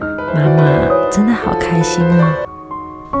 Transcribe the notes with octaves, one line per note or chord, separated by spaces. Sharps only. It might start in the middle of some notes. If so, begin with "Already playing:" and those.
B4
E3 C5
D5
B4
C5
F3 A4
A4
B4
C5
C5
D5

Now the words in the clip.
妈妈真的好开心哦。